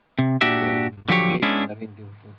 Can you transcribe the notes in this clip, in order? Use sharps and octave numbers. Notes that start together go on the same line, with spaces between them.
C3
A#2 D4 F#4 G4 E5
D3 F3 F#3 G4 C#5
G#3 B3 C#4 D4 E4